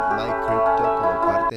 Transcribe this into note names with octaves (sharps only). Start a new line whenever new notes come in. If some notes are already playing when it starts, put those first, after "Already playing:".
Already playing: A3 C#4 A4 B4
G4
A3
A3
C#4
E5
E4
E4